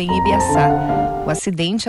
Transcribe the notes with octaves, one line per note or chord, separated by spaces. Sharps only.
F2 A#5
A#5
C4
A5
D3
F5
D3 F#5
G3 F5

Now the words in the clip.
em Ibiaçá. O acidente